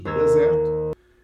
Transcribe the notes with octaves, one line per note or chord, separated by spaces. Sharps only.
D#2 C5 A#5 E6 G#6